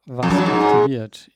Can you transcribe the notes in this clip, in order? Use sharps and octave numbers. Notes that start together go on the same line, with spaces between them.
F2
F#2
F#3
G#2